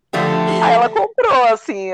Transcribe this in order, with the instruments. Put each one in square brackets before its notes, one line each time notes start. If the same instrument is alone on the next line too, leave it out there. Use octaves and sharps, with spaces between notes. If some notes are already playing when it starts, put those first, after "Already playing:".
[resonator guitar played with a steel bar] D3 F3 A3 D4 G4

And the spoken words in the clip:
Aí ela comprou, assim.